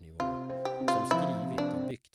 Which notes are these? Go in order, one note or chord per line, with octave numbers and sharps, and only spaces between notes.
C3 F4
C4
G4
C3
F4
F3 E4
C3
D4
C4